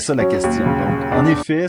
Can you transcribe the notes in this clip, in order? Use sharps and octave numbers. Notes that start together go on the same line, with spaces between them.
F#3 C#4
D#2
C#3
C#3
E2 D4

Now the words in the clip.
ça la question. Donc, en effet,